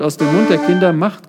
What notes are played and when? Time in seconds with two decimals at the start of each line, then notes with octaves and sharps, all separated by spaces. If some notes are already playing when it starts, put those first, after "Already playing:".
0.20 A3 D4
0.62 G5